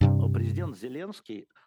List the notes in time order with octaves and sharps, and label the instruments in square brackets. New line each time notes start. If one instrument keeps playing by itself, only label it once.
[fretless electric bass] G2 C3 G3